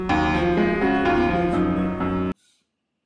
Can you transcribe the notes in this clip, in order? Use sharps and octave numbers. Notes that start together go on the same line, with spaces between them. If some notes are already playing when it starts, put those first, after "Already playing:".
Already playing: F#3
D#2
F3
G#3
C#3 F#4
D#2 F4
F3
F#2 D#4
F#3
F#2